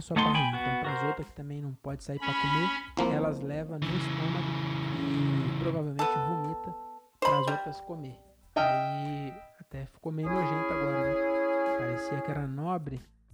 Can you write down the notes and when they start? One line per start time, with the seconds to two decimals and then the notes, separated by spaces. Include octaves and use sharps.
0.16 A3 B3 D#4 A4 C6
0.34 G5 G#5 B5
0.53 B3 F#4
0.85 F#4 A#4 C5
2.21 C#4 B5
2.97 C2 F3 A#3
3.82 C#3 E3
5.99 B3 A4
7.22 C5 B5
7.47 G3
8.56 D#5 E5 G5 D#6 F6
10.24 C#4 E4 G#4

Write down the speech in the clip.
só pra rainha. Então, para as outras que também não pode sair para comer, elas levam no estômago e provavelmente vomita para as outras comer. Aí até ficou meio nojento agora, né? Parecia que era nobre,